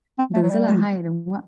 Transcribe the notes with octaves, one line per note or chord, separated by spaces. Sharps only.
C4
A3
F#3
G3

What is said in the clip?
Từ rất là Ừ. hay đúng không ạ?